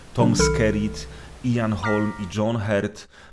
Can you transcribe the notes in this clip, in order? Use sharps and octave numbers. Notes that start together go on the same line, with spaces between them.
C#3 F#3 D4
B1 D#3 A4 B5 F6 C#7
A#5 D6 F6 A#6 B6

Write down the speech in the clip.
Tom Skerritt, Ian Holm i John Hurt.